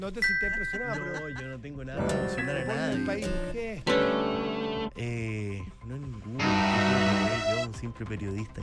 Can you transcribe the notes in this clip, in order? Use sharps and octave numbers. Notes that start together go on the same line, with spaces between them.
G6 B6
C#2 F#2 G3 A#3 D5
F#3 C5 A6
C4 G#6 B6 E7
F3 D4 G6
F3 D4 D#4 C#5
D3 G3 A3 C#4 B4
G2 D#4 F#4 E5